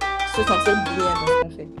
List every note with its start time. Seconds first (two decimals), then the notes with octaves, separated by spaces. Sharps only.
0.01 G4
0.19 G4
0.34 C5
0.47 D#5
0.66 G5
0.86 C#4
0.99 A4
1.15 C#6
1.27 B4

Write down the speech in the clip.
se sentir bien dans ce qu'on fait.